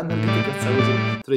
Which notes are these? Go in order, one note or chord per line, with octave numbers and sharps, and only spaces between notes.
A2
G3 D5
G3
A2
A2 D5
G3